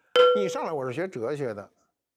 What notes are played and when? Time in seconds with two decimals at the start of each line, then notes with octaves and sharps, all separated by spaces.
0.16 B4